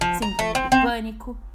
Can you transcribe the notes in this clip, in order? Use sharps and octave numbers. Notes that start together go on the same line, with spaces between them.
F3
A#5
A3
C4
C4